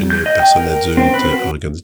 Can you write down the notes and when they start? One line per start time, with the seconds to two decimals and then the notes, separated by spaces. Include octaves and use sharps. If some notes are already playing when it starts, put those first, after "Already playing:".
0.10 G6
0.26 D#5
0.40 G5
0.57 A#4
0.97 C4
1.14 B4
1.32 F#4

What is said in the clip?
une personne adulte organisée?